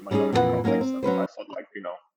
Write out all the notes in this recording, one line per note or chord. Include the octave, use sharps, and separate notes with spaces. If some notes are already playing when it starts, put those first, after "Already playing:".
G3 C#4 D#4 E4 G#4
F2 A#2 E3 F4 B4 F#5
F#3 A#3 C#4 D#4 A#4
C4
F#3 C#4 B4 C5